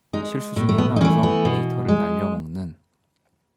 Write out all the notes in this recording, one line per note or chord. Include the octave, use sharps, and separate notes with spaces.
G#3 D#4
A2 A3
A3
B3
D#4
E3 A3 C#4
B3
B2
G#3